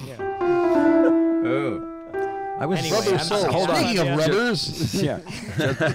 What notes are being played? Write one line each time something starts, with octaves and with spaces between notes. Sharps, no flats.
G4
F4
E4
D4
E4
G4